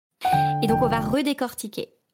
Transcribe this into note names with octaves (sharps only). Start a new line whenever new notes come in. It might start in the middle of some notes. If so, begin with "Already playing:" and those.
F#5
D3 G5
F1 G5